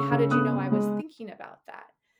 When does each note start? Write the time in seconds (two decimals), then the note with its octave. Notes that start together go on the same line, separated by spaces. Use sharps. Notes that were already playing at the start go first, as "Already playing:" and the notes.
Already playing: C#3 C#6 E6
0.11 C#3
0.31 B3 D#6 F#6
0.51 B3
0.72 G#3